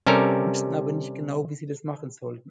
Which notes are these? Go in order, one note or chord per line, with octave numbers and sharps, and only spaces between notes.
C3 G3 C#4 A4 A#4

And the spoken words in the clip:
Wussten aber nicht genau, wie sie das machen sollten.